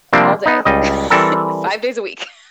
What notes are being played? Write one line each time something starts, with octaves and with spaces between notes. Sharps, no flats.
C3 F3 G3 A#3 C4 D4
B3 D#4
C#2 G3 D#5
E3 G3 C4 A4 A#4